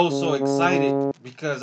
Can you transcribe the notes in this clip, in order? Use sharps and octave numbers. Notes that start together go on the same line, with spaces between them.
C#3
C#3
C#3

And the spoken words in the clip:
was so excited because